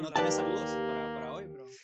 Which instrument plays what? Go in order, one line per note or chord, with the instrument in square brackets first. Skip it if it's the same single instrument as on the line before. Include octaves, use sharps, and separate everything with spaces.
[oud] D#2 [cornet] A#3 [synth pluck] G4 [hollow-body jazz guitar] B4 D5 A5